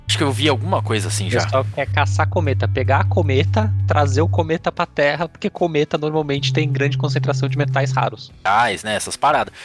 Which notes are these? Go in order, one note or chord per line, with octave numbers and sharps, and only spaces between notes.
G#2
G2
G2
G2
C3